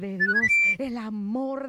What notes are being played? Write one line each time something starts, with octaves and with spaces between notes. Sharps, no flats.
A6
F#6
G#6
B6
D7